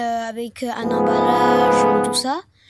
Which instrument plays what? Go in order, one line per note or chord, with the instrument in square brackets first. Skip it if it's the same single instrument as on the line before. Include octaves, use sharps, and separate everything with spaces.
[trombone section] C#2 G#2 F3 B3 G#4 B4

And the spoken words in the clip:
euh, avec euh, un emballage, tout ça.